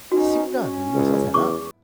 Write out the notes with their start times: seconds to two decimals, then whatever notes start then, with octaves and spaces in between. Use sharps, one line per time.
0.12 B2 C#4 D#4 F#4
0.57 C#4
0.94 C#2
1.34 E2 C#6 D6